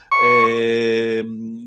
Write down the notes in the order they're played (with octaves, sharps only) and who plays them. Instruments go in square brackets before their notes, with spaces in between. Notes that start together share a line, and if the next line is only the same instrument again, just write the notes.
[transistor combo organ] C#6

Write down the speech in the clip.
eh,